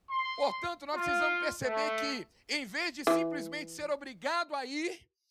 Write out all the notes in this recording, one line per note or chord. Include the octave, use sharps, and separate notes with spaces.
C6
F4
A3
E3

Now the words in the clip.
Portanto, nós precisamos perceber que, em vez de simplesmente ser obrigado a ir,